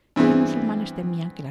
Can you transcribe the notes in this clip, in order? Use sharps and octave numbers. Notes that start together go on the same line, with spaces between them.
G2 E3 B3 C4 G#4